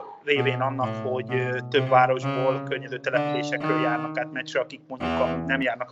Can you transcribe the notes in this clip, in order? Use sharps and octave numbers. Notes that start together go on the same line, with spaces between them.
B2
A2
B2
C3
C#3
D3
D#3
E2 E3